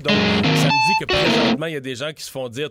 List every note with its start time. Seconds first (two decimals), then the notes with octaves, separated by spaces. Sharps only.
0.09 F#2 G#3
0.44 D#3 A#3 C4
0.70 A5
1.10 F#4 D5
1.25 A3 A#3 C4 E4 A#4